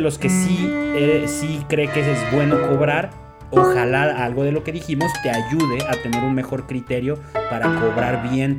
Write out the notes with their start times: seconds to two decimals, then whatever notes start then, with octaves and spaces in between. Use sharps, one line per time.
0.20 F#3
0.58 D4
1.87 E4 F4 D#5
2.50 C#3 E3 B4 E6
3.56 F#4
5.01 A#5
5.15 G#5
5.33 A5
5.60 C6
5.80 D#5
5.93 A#4
6.13 G#4
7.35 A4 E5
7.63 E2 E3 B4 E5 B5 F#6
7.97 C2 F5